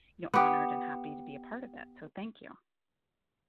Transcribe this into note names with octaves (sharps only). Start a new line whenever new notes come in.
B3 G4